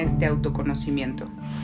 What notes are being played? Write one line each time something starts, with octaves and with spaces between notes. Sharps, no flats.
F1 C2 D3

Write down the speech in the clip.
este autoconocimiento.